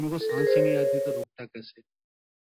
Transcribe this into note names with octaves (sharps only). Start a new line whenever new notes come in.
A4
A#4
G#4
C5
C#5